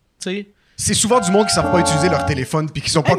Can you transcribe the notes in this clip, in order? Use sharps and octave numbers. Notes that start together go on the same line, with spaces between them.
F5 G5
F2 A3 C#4 D4 A4